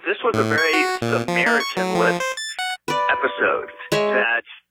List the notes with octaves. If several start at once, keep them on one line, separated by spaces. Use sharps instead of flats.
A2
C#6
F#4
A#2
F3
A#3
C#6
F#3
F3
C5
A6
F#5
B4 D5
G#3 C#5 E5